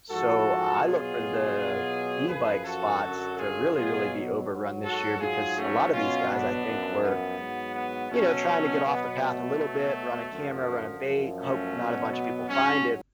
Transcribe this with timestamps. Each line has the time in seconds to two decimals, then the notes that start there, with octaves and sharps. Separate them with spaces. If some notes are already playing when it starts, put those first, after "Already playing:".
0.10 G#2 F3 F#4 A4
0.82 B2 F#3 F4 G#4
1.55 B2 F#3
2.28 F#2 F3 G#4 B4
2.65 F#4 A4
3.01 F#2 D3 F#3
3.37 F4 G#4
3.74 B2 F#3 F4 G#4
4.47 G#2 F#3
4.83 F#4 A4
5.19 G#2 F#3 F4 G#4
5.56 A3 C#4
5.92 B2 F#3 C#4 F4
6.29 B3 D4
6.65 F#2 F3
7.02 B3
7.38 G#2 F#3
7.75 B3
8.11 B2 F#3 A3 C#4
8.84 B2 F#3 B3
9.21 A3
9.57 B2 F#3
10.30 F#2 D3 F3
11.03 F#2 F3
11.38 A3 C#4
11.76 B2 F#3
12.12 B3
12.48 G#2 F#3 A3 C#4